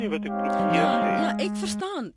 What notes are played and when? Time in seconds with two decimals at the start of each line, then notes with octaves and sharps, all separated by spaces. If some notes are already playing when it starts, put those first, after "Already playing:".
Already playing: G#3
0.26 C4 D#4 G4 C#5 F5
0.59 G3
0.70 F3
0.81 G3
0.93 A#3
1.02 G#3
1.10 G3
1.19 G#3